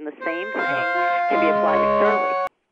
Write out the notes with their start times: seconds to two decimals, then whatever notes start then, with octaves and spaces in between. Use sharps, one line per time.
0.21 C5
0.58 F5
0.94 F4
1.31 G#3
1.67 C#5
2.04 F#5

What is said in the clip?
And the same thing can be applied externally.